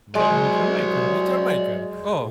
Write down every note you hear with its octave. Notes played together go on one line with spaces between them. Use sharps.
F#3 G#3 C5 D5